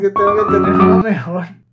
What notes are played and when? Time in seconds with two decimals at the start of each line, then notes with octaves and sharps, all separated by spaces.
0.16 C#6
0.27 D6
0.38 D#6
0.48 F#2 E6
0.64 F#2 D#6
0.75 D#6
0.80 F#3 D6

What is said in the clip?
que tengo que tener uno mejor.